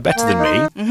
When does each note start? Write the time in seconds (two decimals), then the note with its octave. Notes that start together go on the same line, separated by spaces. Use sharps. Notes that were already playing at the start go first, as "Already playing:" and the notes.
0.10 G5
0.16 A#3
0.27 A#5
0.39 D#4
0.45 C6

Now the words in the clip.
better than me Mm -hmm.